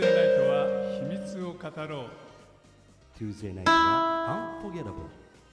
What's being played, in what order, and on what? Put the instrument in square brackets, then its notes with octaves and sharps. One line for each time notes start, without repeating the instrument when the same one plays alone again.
[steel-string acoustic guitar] G3 A#4 C5 C#5
[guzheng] E4